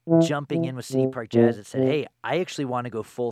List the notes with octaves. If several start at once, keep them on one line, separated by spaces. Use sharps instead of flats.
E3
E3
C3
A#2
C3